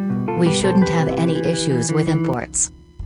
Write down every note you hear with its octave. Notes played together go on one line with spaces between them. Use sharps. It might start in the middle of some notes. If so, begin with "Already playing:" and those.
Already playing: G3
B2
B2 F4 A4
G3 G4 B4
B2 A4 C5
F2 G4 B4
C3
E3
E3
E3
E3
E3
E3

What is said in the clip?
We shouldn't have any issues with imports.